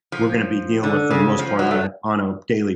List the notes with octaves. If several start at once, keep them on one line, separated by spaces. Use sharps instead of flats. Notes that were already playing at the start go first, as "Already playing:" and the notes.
F3
D3
C#3
F3
F#3
A3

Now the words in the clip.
we're going to be dealing with for the most part on a on a daily